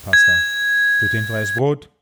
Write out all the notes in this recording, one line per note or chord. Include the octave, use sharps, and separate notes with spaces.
G#6